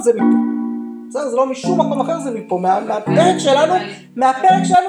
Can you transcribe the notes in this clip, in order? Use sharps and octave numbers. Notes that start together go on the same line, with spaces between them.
A#3 D4 F4
E3 A3 C#4
D3 F#3 B3 D#4 F#4
F3 G#3 C4